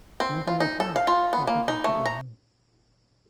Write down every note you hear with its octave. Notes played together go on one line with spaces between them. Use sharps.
C4
F4
D#4
A4
F5
F4
B3
A#3
D#4
A3
A#5